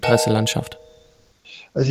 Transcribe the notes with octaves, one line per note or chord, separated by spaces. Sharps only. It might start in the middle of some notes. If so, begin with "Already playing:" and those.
A#4 B4 D#5 F#5 G#5 A5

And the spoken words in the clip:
Presselandschaft? Also